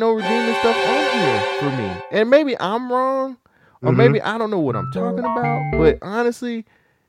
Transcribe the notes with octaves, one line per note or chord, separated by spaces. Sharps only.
G4 C5 C#5 F#5 G5 A5
C3 E6
F#3 A#4 C#5
E5 A#5 C#6
D3 G5 C7 C#7
B1 A#3 G4 A4 E5 C7